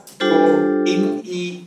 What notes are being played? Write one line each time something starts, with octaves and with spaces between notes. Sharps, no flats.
G3 D4 F4 G4 A4 C5